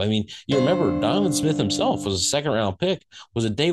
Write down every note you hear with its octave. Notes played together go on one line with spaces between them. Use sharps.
G2 D3 C5